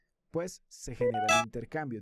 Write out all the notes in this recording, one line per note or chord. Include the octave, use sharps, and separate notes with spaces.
B4
F#5
E5 G#5 D6